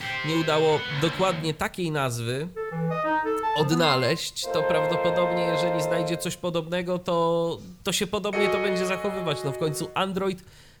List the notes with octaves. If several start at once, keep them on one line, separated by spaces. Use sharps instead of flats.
G4 C5
B4 F#5
D#2 D3
A4
E3
D#5
D#4
A4
A5
F3
B3
C6
A#3 F4 A4 C5 D#5
F#4 G#4 A4 D#5 C#7